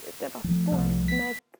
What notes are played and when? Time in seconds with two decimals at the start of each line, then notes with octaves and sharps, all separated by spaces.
0.44 F3 A3
0.72 C2
1.08 B6